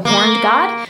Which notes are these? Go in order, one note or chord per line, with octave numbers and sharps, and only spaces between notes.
A#3